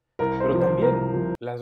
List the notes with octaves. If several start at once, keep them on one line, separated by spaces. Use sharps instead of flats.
C2 A#4
C5
C3 F3
C5
C2 A#4
C3 F3